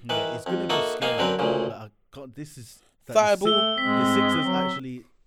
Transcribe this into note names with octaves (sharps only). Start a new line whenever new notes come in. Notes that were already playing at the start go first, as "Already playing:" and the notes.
D#3 E3 B4
F2
A#3 D#4 F#4 A4 B4 E5
D#3 A#3 D#4 F5 G#5
F#2 D3 C4 A#4 B4
D2 A#2 C#3
A3 E6 G7
G#3 C4 B6
F#3